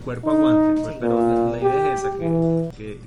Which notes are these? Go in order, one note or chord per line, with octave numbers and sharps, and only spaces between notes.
D#4
A#2
G4
E3